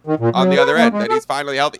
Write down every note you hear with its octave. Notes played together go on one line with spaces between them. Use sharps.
D#3
A#2
F#3
B4
A#3
G#3
A4